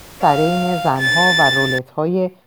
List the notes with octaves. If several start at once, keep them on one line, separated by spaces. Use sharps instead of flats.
F5
A6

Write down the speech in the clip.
سرین زنها و رولت های